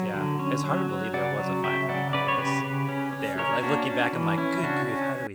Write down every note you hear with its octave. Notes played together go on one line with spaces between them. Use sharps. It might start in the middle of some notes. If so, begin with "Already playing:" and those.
Already playing: F#3 C#5
D3
C#4
F#3
F#3
C#3 D5 F#5
F#3
C#3 E5 G5
C#3 D5 F#5
C#3 B4 D5
C#5
C#3 G4 B4
C#3
C#4
C#4
C#4 A#4 C#5
A#3 D4 F#4
C#4
E3
C#4 E4
C#3 D4 F#4
C#4